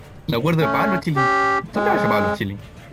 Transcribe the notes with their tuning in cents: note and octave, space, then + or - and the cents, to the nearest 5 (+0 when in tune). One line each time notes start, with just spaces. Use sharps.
A3 +0 C#4 +0
C#4 +0 G4 +0
G#3 +0 C4 +40